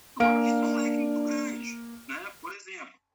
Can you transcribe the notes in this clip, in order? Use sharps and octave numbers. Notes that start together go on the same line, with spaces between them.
A#3 D4 F5 G#5 F6 D7